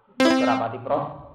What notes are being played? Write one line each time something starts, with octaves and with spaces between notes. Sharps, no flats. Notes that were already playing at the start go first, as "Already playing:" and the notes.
C4
E4
C4